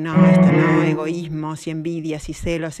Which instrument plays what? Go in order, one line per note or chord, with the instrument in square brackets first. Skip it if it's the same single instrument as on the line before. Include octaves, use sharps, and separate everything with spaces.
[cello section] E3 F#3
D#3 F3